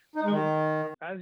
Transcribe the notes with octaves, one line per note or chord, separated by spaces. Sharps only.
D#4
G#3
D#3